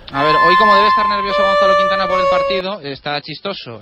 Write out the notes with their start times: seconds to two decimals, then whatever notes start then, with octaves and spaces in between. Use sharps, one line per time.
0.14 A5 C6
1.29 D5
2.10 C#5